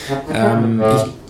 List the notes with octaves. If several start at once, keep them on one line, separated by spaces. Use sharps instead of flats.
C#3
D#3
G#3
C#3
B2
A2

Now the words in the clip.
Ähm, ich